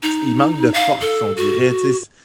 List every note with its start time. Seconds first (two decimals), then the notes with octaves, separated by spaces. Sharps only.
0.03 D#4
0.74 F5
1.01 A4
1.37 F#4